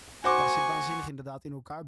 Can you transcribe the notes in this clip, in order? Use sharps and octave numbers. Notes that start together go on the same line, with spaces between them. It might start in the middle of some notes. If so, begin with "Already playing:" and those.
F#4 C5 G#5 C#6 D6